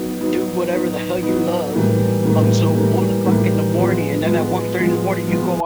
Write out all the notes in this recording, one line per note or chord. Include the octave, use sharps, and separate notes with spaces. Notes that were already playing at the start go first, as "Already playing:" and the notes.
Already playing: F#3 B3 D#4
F#3 B3 D#4
F#3 B3 D#4
F#3 B3 D#4
A2 E3 G3 A#3
A2 E3 G3 A#3
A2 E3 G3 A#3
A2 E3 G3 A#3
F3 G#3 B3
F3 G#3 B3
F3 G#3 B3
F3 G#3 B3